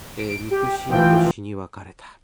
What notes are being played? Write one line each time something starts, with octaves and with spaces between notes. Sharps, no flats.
D7
G4
A1 E3 F3 G5